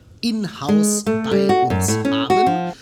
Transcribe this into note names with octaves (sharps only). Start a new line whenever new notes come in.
G#3
A3
G3
F#4
F#2
A2
C#4
F#4
F3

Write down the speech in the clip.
in-house bei uns haben.